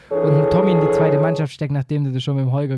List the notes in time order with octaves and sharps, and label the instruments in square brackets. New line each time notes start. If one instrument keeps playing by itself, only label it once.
[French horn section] F2 E3 D4 G#4 A4 C#5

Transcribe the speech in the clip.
Und einen Tommy in die zweite Mannschaft stecken, nachdem du das schon mit dem Holger